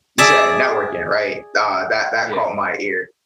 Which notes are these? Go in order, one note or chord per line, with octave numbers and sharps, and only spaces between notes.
G#4 D5 E5 A5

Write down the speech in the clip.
you said networking, right? Uh, that that Yeah. caught my ear.